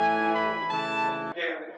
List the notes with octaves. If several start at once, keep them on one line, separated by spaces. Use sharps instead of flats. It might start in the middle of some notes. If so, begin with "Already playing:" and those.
Already playing: A2 E3 A3 G#5
B5
C#3 E3 A3 A5